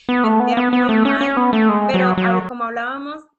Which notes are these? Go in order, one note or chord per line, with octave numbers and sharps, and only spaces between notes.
B3
A3
B3
B3
B3
A3
C#4
C#4
B3
A3
G#3
F#3
F#3